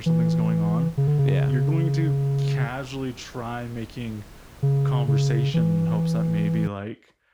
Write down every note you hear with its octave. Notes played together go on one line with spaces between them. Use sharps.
E3
C#3
D3
C#3
C#3
C#3
E3